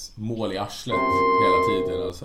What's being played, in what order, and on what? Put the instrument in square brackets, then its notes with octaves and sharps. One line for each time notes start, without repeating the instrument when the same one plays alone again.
[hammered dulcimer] F#2 C3 [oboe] C6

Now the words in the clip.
mål i arslet hela tiden. Alltså